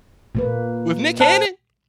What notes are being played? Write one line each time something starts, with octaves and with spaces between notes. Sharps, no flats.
A#2 A#3 B4
C5 A5